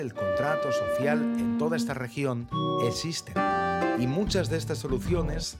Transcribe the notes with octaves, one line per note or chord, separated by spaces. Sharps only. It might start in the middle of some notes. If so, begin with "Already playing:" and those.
D5
A#3
B2 D#3 F#3 C#6
G3 D4 G4 D5
F2
E4 F4 C5
A2 D3
G3 E4
E1 E3